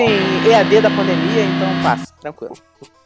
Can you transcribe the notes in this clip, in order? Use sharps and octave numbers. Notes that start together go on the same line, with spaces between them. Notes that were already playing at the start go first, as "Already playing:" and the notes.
E3 C4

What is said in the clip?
em EAD da pandemia, então passa, tranquilo.